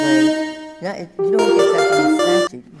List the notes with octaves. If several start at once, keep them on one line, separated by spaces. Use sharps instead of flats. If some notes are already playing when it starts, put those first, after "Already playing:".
Already playing: D#4
G4
F4 A#4
G4
A#4 D5
A4
G4 F5
F5
D#4
F4 D5